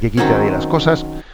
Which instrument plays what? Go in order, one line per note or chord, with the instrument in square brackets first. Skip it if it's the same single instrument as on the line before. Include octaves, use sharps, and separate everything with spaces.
[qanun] D#3 F#3 C4 C#4